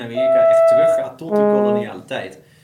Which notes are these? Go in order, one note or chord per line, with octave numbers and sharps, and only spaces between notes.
E5
G#3